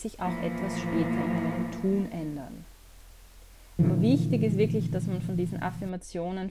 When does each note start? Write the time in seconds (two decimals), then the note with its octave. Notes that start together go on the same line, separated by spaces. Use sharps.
0.22 A2 E3 F3 A#3
3.79 A#2 D3 E3 F3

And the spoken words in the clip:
sich auch etwas später in deinem Tun ändern. Aber wichtig ist wirklich, dass man von diesen Affirmationen